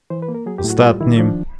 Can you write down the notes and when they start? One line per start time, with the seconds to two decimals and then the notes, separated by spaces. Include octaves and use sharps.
0.10 E3 C5
0.22 B4
0.28 A#3
0.34 A#4
0.46 F#3 G#4
0.58 G4
0.64 A2
0.70 F#4
0.82 G3 F4
1.01 D#3 E4
1.19 F3 D4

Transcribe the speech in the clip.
w ostatnim